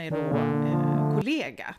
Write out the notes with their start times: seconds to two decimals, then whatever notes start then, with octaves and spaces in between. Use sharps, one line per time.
0.10 D#3 D4
0.31 A#2 D3
0.51 A#2
0.72 F3
0.92 A3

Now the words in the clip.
är då eh, kollega